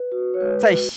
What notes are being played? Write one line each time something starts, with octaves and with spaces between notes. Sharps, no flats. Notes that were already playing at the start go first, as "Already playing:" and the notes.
Already playing: B4
F#4
C#5
G#3 B4
B4
F#4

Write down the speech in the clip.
在